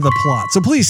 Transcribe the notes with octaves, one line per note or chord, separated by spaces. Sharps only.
C6 C#6 B6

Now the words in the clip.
the plot. So, please,